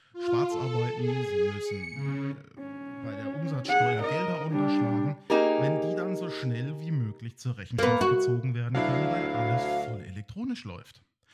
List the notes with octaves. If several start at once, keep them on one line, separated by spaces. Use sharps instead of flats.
F4
A4
G#4
G#4
C#7
C#3
C#4
G#4 F#5
A#4 D#5
G3 D4
A#3 D#4 G4 G#4 A#4
A#3 B3
F#4
D2 F#3 D4 E4 F5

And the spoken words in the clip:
schwarz arbeiten, sie müssen äh, bei der Umsatzsteuer Gelder unterschlagen, wenn die dann so schnell wie möglich zur Rechenschaft gezogen werden können, weil alles voll elektronisch läuft.